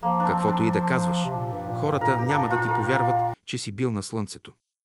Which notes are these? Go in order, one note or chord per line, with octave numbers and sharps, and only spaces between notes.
F3 A#3
D4
C4
D4
C3
A#2
G2
A#2
G2
A#2 A#4
G4
G2
D4
F4
A#2 F4
A#4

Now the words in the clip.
Каквото и да казваш, хората няма да ти повярват, че си бил на Слънцето.